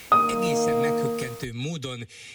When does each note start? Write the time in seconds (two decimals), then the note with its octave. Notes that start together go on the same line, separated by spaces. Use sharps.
0.12 D#3 A#3 D#6